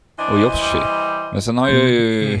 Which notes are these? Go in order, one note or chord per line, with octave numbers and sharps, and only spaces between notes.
E3 D4 C5 D#5
G3
C5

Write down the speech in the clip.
och Yoshi. Men sen har jag ju Mm.